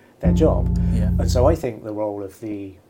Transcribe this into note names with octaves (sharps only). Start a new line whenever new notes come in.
F1 A#1 F2 F3